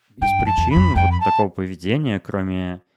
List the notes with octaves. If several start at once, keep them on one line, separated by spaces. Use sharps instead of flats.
G2 G5
F2
A5
E2
B5
F2
F2 G5
B5
A5